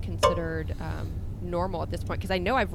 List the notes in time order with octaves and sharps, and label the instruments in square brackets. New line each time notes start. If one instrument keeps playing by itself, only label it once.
[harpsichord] A#4 C5 D5 C6 C#6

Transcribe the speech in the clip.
considered um, normal at this point because I know I've